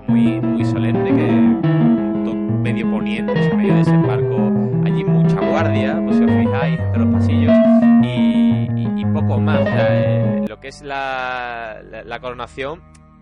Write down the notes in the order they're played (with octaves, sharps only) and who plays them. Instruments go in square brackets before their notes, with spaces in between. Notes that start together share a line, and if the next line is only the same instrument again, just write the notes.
[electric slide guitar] B2 A#3
B2 E4
A#3 E4
A#2 E4
A#2
G3 G4
A#2 C#4
D#4
A#3 E4
G3
D#3 E4
A#3
G#3
G#3
G#3
A#2
G#3
G#3
G#3
G#3
B4
E3 A#4
G#3
G4
E3 E4
E3 E4
B2 G4
B2
G#3
B2
E3
G3
E3
G3
G#3 E4
G#2
G#3
G#3
A#3 G#4
G#2 A#4
G#2 B4
E3 D#5
G2
A#3
G2
A#3
A#3 E5
A#3
A#3 D#5
B2
A#3
A#3
A#2
A#2
G#3
G#2
G#2
G#3
G3 C#5
D#5
A#2
C#5
A#2
A#2
G#3